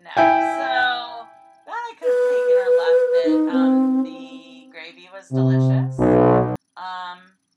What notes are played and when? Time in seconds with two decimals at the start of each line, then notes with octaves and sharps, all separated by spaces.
0.17 E4 G5 G#5
2.04 B4
3.25 D#4
3.52 C4
5.32 C3
5.98 B1